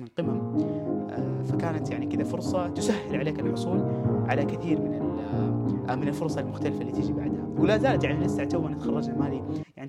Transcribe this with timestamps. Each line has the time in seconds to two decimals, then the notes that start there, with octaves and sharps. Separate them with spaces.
0.21 A#2 F3 G#3
0.53 G2 D#3 G#3 D#4
0.85 G#2 F3 G#3 C4 F4
1.16 C2 C3 G3 C4
1.49 A#1 G#2 G3
1.81 G1 G2 D3
2.12 A#2 G3 C4 D#4
2.44 G1 F2 D3
2.76 D2 D3 G#3 D4
3.08 D#2 D3 G3
3.40 A#2 G3 A#3 F4
3.72 C2 A#2 G3 C4 D#4
4.04 A#1 A#2 G#3
4.36 D2 D3 F3 G#3 D4
4.68 G2 D#3 G#3 D#4
5.00 F2 D3 F3 C4
5.32 A#1 A#2 G#3 D4
5.63 F2 C3 G3 D4
5.95 F2 D#3 G#3 D4
6.28 G#1 G#2 D#3 G#3
6.60 G2 D#3 G#3 C4
6.91 F1 D#2 D3 G#3 D4
7.24 G#2 D#3 G3 A#3
7.56 F1 D#2 D#3 G3 D4
7.88 F1 D#2 D3 F3
8.19 G1 G2 D3 G#3
8.51 D#2 D3 F3 C4 F4
8.83 G#2 D#3 A#3 F4
9.15 G1 F2 D3
9.48 D#3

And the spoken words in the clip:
من قمم. آه فكانت يعني كذا فرصة تسهل عليك الحصول. على كثير من آه، من الفرص المختلفة اللي تجي بعدها. ولا زالت يعني لسه تونا تخرجنا مالي يعني